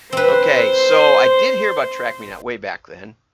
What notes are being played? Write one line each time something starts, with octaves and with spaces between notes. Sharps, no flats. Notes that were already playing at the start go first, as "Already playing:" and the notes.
C4 B4 C5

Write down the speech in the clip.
Okay, so I did hear about Track Me Not way back then,